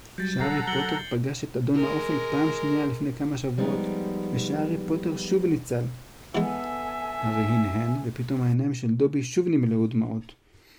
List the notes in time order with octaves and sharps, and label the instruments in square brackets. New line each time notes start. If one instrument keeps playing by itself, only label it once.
[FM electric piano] F#3 G3 [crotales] G6 A6
[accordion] A4 F#5 A#5 [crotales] C7
[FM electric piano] F#3 [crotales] C#7 F#7 G7
[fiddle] G#3 A#4
[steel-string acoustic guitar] F3 G3 G#3 B3 D4 D#4
[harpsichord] E3 G#3 [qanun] B3 [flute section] A4 G#5 [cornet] E5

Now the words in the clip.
שהארי פוטר פגש את אדון האופל פעם שנייה לפני כמה שבועות, ושהארי פוטר שוב ניצל. הארי הנהן, ופתאום העיניים של דובי שוב נמלאו דמעות.